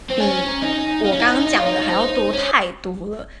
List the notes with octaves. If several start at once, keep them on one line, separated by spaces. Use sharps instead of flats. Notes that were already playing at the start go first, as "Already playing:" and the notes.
C4
C#4 G#5
A#5
D#4
G#5
D#4 F5
C#4
D#4
D#5
D#4
F4
D#4 C#5
D#4 C5
C#4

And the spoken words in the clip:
比我刚刚讲的还要多太多了。